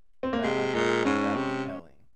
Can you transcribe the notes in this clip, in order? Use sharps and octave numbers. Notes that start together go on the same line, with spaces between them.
C4
A#3
C3 G#3
A#2 G#3
G#2 C#4
C3